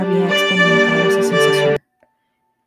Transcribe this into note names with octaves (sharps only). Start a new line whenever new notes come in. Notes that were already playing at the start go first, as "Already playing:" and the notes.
Already playing: G3 D4
D5
G3 A#3 D4
D3 G3 D4 D5